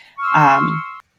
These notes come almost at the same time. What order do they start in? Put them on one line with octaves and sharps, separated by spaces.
C#6 F6 E6 C6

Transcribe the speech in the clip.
Um,